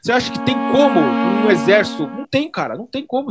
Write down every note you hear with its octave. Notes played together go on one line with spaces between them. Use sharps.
A#3 C#4